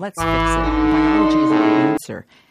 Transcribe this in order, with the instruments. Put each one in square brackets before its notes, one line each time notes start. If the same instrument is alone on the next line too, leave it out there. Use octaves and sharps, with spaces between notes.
[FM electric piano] G#1 D6 [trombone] E3
[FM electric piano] A1 [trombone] D3 [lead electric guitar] D#4
[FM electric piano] D#5 C6
[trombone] A2 [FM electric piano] C#4 G#4 A4